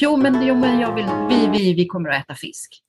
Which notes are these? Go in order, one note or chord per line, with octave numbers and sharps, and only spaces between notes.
B2
E4 A4
E3 A#3 C4 A4
A#2
G#2 C#4
G2 G#3 A3 F#4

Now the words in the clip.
Jo, men, jo, men jag vill, vi, vi, vi kommer att äta fisk.